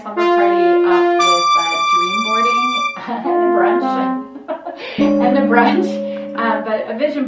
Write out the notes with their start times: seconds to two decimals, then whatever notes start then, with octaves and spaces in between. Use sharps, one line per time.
0.16 F4
0.90 F4
1.19 D6
3.26 F4
3.82 C4
4.98 G#3 D4 C#5